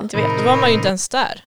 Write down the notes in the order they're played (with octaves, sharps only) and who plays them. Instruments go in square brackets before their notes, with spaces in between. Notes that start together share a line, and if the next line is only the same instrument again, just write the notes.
[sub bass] A2 [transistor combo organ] C3 D#3 [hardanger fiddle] A#4 [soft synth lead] B5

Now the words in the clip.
inte vet. Då var man ju inte ens där.